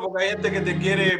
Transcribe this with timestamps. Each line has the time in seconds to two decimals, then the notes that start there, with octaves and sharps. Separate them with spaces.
0.20 F2 D#3 F#3 F4 G#4
0.61 F4 G#4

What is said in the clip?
porque hay gente que te quiere